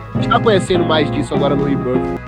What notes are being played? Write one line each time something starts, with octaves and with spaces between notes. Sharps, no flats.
C2 A#2 G#3 C4
A#2 G#3 C4 F4
C#3 F3 G#3 E4 G4
F3 C4 F4 G#4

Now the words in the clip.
A gente tá conhecendo mais disso agora no Rebuff.